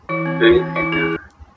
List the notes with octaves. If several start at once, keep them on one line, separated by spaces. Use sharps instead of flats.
E3 E4
C4
E3
C4
E3 E4
C4 E4 G#4